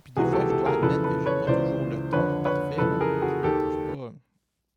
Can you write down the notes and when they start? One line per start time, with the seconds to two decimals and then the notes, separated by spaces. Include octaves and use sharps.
0.17 C#2 C3 E3 F#4 G#4
0.33 G4 A4
0.50 G4 A4
0.66 G#4 A#4
0.82 F2 C#3 E3 A4 B4
1.04 A4 B4
1.26 B4 C#5
1.47 C#2 C#3 E3 C5 D5
2.13 F2 D3 B4 C#5
2.45 B4 C#5
2.78 F2 C#3 E3 A4 B4
3.00 G#4 A#4
3.22 F#4 G#4
3.43 D#2 D#3 G4 A4